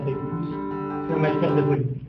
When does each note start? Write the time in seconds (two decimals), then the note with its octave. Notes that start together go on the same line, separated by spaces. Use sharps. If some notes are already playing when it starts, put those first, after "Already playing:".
Already playing: G3 A4
0.12 D3
0.32 D3
0.51 G3
0.71 D3
0.90 G4
1.09 G3
1.29 D3
1.48 G4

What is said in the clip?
fait le plus, c'est en matière de politique